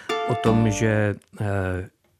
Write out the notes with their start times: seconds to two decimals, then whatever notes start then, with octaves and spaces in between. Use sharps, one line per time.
0.09 A4 F5 D6 F6 A6
0.46 A1 G3 D4